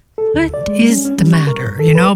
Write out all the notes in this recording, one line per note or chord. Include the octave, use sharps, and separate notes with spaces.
A4
D2
D5
G#3
C#4
C#4
G3
C#6
A#4
G2
A4
B4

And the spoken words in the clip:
"What is the matter?" You know.